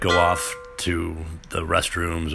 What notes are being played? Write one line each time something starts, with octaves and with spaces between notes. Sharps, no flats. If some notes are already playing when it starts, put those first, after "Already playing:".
B4 C6 D6 F6 B6 D#7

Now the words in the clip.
go off to the restrooms